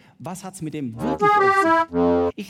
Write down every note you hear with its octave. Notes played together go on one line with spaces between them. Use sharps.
D#2
G#4
G4
E4
F2